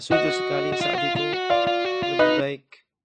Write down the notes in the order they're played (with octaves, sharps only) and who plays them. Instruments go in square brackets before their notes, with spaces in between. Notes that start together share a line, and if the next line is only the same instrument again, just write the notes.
[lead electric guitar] F#4 [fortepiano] D#5 F#5
[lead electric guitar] F#4
F4
F#4
F4
F4
F#4
[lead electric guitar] F4 [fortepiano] D5 F5
[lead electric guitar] F4
F#4
F4
[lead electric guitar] D#4 [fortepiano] B4 D#5